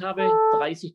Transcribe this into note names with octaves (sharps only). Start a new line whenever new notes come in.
A4